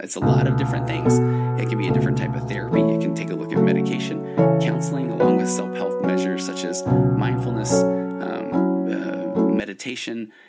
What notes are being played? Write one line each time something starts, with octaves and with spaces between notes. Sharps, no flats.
C#2 B2 A3
B2 B3 A4
C#2 B2 A3
E3 A3 E4 C#5
C#3 F#3 A3 F#4
C#3 E3 C#4 A4 C#5
F#3 B3 F#4 B4
F#3 C#4 F#4
C#2 B2 F#3 C#4
F#3 C#4 A4 C#5
F#3 C#4 E4
F#3 A3 C#4 E4